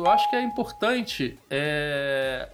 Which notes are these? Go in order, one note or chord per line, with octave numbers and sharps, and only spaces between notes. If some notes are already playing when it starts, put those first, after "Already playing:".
G#5